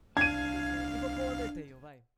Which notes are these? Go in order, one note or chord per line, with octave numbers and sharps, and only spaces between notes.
C2 D4 F5 A5 G#6 D#7